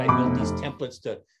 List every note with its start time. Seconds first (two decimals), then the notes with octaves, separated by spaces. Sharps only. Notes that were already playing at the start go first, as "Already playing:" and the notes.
Already playing: C3
0.08 B2 B5 D6
0.25 F1
0.40 F1